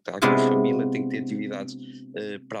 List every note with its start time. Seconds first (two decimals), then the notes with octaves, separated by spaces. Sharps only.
0.22 C3 G#3 B3 D4 E4 F4